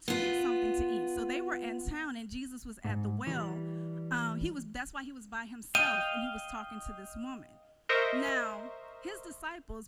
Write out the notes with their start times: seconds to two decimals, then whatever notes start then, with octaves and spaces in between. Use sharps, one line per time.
0.08 B3 F4
2.84 G#2
3.27 E3 G3
5.75 D#5 F5 G5 D#7
7.89 A#4 C5 D#5 E5 C#6